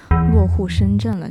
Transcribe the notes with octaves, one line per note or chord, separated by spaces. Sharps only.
E2
F2
E2
G#2